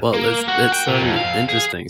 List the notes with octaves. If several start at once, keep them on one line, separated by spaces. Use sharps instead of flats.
A#3
F#4
G5
A#2
F2
F5
G#4